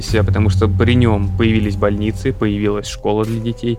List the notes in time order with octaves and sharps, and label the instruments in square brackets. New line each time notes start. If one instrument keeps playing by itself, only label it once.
[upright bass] G#1 F#2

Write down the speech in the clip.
себя, потому что при нем появились больницы, появилась школа для детей.